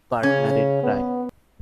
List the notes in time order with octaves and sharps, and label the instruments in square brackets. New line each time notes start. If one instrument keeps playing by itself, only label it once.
[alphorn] C#3 [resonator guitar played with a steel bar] C#4
[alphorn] B3